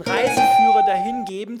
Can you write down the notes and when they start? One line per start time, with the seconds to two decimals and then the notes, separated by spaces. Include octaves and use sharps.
0.06 A#4
0.17 F#5
0.27 G#5
0.37 G5